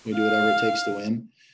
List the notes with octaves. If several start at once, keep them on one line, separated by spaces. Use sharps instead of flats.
F5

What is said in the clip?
We do whatever it takes to win.